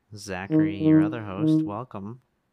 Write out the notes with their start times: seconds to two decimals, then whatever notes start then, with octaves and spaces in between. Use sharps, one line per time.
0.51 D#3
0.80 D#3
1.39 D#3